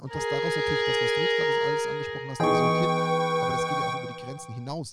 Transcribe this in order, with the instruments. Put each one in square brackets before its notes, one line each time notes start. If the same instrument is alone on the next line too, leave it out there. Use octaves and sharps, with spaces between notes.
[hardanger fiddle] G#4 A#4
[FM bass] E3 [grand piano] B3 D#4 G#4 [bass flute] B4 [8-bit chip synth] G5 C#6